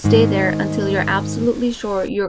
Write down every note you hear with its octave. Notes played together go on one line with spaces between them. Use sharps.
G#2 D#3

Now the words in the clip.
stay there until you're absolutely sure you're